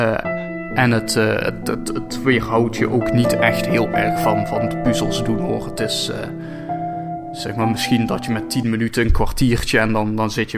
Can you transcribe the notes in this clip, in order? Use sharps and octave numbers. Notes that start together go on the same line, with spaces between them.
F3 E5
E4
A2
E4
E4
F3
B3
E4
B3
A2
A2
A2
E4 E5
F3 D5
D5
F3 E5
F3 D5
E3 F5
E3
E5
E3
D5
E3
E3 D5
G3
G3
G3
G3 E5
G3
E3
D4
E3 F5
E3
E3
D4
B2 G5
B3
B2
E4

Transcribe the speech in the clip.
En het, het, het, het weerhoudt je ook niet echt heel erg van, van de puzzels doen hoor. Het is zeg maar misschien dat je met 10 minuten een kwartiertje en dan, dan zit je